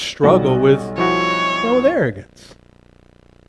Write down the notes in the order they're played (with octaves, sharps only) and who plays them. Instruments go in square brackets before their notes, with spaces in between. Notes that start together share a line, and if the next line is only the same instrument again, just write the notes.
[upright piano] B1 G3 [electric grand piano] F#4
[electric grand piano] F3 E4 F#4 [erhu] C#5